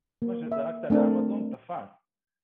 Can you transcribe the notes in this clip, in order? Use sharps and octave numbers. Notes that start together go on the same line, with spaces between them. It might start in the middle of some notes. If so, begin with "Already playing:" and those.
A#3
E5
A3 C4 D4 A4 A#4